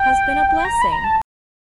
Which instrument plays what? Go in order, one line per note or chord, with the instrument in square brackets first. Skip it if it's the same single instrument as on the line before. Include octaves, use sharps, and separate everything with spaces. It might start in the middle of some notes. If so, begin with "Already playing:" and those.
Already playing: [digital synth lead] G5
G5
A#5
B5
A#5
A5